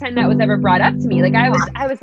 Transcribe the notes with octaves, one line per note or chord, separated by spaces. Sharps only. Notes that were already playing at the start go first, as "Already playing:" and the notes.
Already playing: F#2
D3 G3 B3
F#2
D3 G3 B3
C2